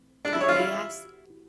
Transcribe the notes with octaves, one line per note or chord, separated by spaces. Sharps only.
D4
E4
C#5
F4
E4